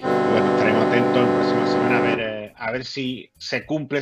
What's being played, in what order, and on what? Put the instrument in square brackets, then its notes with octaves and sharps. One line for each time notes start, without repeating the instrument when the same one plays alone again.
[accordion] G2 B2 D3 C4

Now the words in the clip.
Y bueno, estaremos atentos en próximas semanas a ver, eh, a ver si se cumple